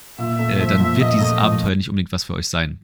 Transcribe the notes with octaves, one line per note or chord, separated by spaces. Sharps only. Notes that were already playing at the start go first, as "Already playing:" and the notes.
A#2 E5
A3
F3 E5
A#2
A#2 D#5
A3
F3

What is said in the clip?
äh, dann wird dieses Abenteuer nicht unbedingt was für euch sein.